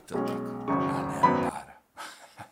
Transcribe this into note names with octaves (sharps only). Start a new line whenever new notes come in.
B1 B2 G#3 C#4
G#1 F#2 C#3 C#6
G#1 F#2 F#3 B3 B5